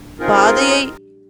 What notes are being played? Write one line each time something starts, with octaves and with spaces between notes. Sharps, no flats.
C4 D#4 F4 G#4 A#4